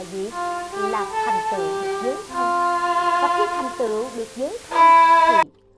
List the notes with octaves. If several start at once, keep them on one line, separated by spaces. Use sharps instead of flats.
F4
G4
A4
G4
F4
E4